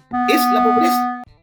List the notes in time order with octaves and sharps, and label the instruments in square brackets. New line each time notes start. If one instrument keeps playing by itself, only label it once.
[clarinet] B3